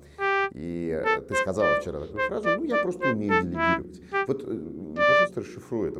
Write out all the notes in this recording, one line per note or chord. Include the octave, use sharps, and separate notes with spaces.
G4
A4
C5
D5
C5
D5
D5
C5
A4
E4
G4
D5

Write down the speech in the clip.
и ты сказала вчера такую фразу, ну я просто умею делегировать. Вот, э, пожалуйста, расшифруй это.